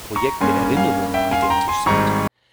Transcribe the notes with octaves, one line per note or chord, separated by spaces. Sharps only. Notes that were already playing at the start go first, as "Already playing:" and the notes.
A#5 C#6
G2 G3 A#3 C#4 G#5 C6
F5 G#5
E5 G5
F5 G#5
C6
G5 A#5
G#5 C6
G#1 G#2 G3 A#5 C#6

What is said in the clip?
Projekt der Erinnerung identisch sind,